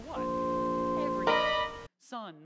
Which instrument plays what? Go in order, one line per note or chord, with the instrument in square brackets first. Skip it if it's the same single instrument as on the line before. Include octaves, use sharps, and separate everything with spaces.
[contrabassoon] A#1 [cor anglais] C5
[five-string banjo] A#4 [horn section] D5 D#5 B5